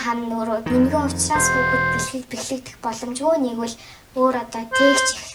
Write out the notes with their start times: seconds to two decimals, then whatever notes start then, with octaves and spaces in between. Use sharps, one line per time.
0.66 F2 D#3
1.35 E1 C5
4.73 C5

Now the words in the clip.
хам нөрөө нэмгэн учраас хүүхэд бэлхэг бэхлэгдэх боломжгүй нэгвэл өөр одоо тээгч